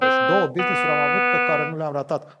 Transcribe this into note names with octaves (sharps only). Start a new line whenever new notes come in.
C4
B3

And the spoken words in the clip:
Deci două business-uri am avut pe care nu le-am ratat.